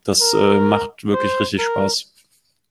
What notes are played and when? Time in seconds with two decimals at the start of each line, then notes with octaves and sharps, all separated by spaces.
0.21 A#4
1.13 C5
1.59 A#4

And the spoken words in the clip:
Das äh, macht wirklich richtig Spaß.